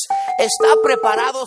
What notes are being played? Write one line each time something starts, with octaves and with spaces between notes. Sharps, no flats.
G5
F#5
A4
A#4
G5
G4